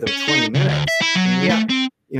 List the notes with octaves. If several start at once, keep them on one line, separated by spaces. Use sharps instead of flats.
C#4
D#4
C#3
D2
E5
E4
F#3
A3
C4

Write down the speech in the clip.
them 20 minutes. I mean, Yeah. you